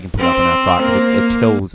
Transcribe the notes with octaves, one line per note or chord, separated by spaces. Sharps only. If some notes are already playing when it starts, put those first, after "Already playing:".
C4
A#3